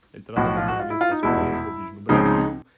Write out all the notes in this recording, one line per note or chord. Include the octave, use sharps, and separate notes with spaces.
B1 A2 F3 F#4
F#4
F4
F#4
F4
E4
F4
D#4
F1 E2 B2 G#3 E4
C#2 C#3 F3 G#3 C4 D#4
D#4